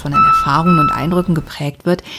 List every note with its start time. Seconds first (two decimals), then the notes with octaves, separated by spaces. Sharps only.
0.15 E6
0.66 E6